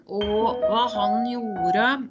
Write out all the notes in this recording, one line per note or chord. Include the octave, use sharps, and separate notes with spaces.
G7
B3
D#5
F#5
F#5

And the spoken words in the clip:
Og hva han gjorde